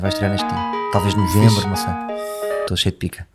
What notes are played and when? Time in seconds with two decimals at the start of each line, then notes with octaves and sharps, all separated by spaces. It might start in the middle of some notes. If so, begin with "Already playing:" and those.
0.05 D#4 D#5
0.23 F#5
0.39 A#3 G#5
0.57 B5
0.73 G#4 B5
0.95 A#5
1.06 D#4
1.18 B5
1.40 G#4 A#5
1.64 F#5
1.74 A#3 G#5
2.09 G#4 D#5
2.42 G#4 D#5
2.50 D5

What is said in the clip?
Vai estrear neste dia. Talvez novembro, não sei. Estou cheio de pica.